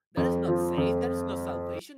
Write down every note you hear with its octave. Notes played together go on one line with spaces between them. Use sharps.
F2
F3
F2